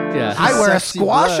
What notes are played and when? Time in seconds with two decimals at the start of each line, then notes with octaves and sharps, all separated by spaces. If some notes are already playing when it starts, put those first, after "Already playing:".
Already playing: D3 F3 A3
0.44 D3 F3 A3 D4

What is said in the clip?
Yeah. I wear a squash blood.